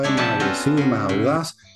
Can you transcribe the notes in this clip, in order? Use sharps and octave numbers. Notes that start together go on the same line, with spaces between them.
G#3 D4 E4 C#5
C3 F3 G4 F#5 A5
B3 C#4 F4 F#4 A4
C#3 F#4
A2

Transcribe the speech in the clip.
vez más agresivo y más audaz